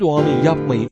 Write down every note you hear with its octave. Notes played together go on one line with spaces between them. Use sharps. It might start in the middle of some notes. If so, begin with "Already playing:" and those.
F2 A2 D3 F4 G4 B4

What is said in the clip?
doğanın yapmayı